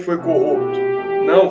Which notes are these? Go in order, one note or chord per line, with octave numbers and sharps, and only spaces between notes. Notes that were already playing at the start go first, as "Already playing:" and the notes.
C3 E3 A3 E4 F#4
B2 A3 C4 E4 G4
E2 B2 A3 C4